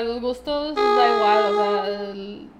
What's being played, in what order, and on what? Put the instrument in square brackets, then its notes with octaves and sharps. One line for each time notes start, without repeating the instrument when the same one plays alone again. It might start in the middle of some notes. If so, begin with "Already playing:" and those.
[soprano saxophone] G#4